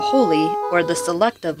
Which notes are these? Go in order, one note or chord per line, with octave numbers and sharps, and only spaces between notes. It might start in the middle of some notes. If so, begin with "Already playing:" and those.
Already playing: G#4
B4